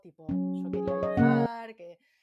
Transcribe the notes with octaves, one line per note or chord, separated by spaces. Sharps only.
F#3 C#4
G#4
C#5
D#5
C#3 A#3 C#4 F#5